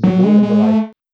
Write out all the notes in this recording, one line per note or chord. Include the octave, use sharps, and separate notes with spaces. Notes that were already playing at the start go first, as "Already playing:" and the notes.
F#3
G#3
G#3
A3